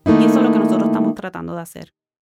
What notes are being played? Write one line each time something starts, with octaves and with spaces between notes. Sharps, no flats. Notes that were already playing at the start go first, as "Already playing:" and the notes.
D#3 A3 A#3 D#4 E4